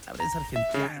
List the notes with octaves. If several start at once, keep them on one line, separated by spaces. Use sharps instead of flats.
A#5
E5
C#3